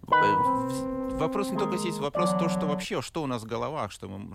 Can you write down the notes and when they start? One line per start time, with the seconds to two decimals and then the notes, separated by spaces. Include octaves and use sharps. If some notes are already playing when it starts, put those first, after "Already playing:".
0.12 D#3 B4 B5
0.44 C4
1.54 D#2 G#3 A#4
2.15 E2 D3 F#3 D5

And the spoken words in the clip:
Э, вопрос не только здесь, вопрос то, что вообще, что у нас в головах, что мы,